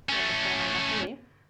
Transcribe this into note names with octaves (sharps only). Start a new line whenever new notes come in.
A3 C#4